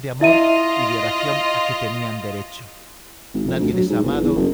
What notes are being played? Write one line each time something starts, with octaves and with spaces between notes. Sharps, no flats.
E4 F4 D#5 E5 D#7
G#1
F2
D2
F#3
G#2
G1
E2
F#1